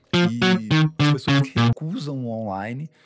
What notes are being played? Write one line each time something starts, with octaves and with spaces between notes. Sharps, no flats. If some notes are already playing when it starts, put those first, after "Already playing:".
F3
F#3
D#3
D3
C#3
A#2